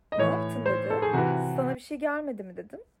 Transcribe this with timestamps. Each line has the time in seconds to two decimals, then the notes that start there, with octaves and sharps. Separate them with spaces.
0.12 D#5
0.18 A2 E3 C#5
0.66 C5
0.90 A4
1.02 G#4
1.13 C3 E3 F#4